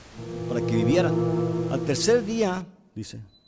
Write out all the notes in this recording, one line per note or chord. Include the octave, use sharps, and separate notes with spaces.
A#2 E3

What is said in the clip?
para que vivieran, al tercer día, dice,